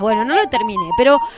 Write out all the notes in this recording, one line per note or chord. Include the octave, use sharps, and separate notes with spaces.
A#5
G5
A#5
C6
A#5
A#5